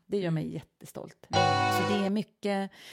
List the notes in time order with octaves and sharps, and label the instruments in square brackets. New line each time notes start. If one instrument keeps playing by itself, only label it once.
[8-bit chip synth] G#2 B4 [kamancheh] F#4 [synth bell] C#5 G5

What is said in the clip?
Det gör mm. mig jättestolt. Mm. Så det är mycket,